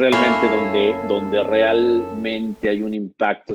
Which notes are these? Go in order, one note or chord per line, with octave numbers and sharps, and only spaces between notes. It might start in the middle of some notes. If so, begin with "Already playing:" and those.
F#2 A3 A#3 E4 A4 C#5 G#5 C7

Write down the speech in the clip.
realmente donde, donde realmente hay un impacto